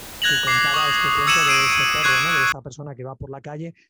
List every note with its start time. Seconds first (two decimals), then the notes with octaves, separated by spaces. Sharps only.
0.22 F#6 G#6 A#6 F7 F#7
0.47 D6 C7
0.74 C#6 D#6
1.27 E6 G#6 C#7 D#7 E7 F#7
1.46 E6 G#6 C7 D7 D#7
2.02 C#6 F#6 G#6 C7 F#7